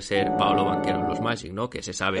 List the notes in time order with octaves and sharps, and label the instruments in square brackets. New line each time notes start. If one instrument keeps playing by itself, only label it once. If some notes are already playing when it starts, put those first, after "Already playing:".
[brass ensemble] A1 G#2 F#3 D4 D#4 F#5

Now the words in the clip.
ser Pablo Banquero en los Magic, ¿no? Que se sabe,